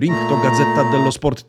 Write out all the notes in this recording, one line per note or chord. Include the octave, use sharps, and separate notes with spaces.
A#2 A3 A#5